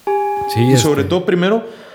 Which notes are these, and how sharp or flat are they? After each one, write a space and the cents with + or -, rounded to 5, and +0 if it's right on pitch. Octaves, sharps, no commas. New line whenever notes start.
G4 +25 G#5 +0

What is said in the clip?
sí, Y este, sobre todo, primero,